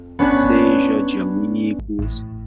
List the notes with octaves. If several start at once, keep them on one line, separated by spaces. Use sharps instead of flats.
B3 C#4 D4 B4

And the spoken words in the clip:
seja de amigos,